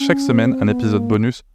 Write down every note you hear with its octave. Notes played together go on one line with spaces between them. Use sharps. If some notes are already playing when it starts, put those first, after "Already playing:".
Already playing: C#4
C4
B3
A#3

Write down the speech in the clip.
chaque semaine un épisode bonus